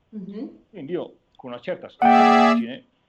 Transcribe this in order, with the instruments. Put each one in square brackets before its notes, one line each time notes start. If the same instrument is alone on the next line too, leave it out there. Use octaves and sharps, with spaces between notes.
[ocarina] A#3 [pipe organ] G#4 D5 E5 [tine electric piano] F#5 G5